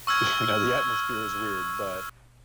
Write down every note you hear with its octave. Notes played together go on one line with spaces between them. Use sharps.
C#6 E6 F6 G#6